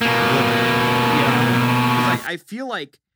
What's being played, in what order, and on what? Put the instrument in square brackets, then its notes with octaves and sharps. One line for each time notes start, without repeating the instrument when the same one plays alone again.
[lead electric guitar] B2 A#3